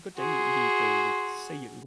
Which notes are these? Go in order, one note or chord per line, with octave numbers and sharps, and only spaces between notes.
F#4 G#4 C6